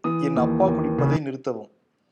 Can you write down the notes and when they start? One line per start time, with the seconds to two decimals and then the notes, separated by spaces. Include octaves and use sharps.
0.04 E3 D#6
0.35 D#2
0.67 D#2
0.98 C#3